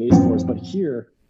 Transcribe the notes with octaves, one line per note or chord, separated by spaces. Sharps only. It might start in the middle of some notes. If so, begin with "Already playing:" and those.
F#2 A2 F3 B3 C4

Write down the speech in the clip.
esports. But here,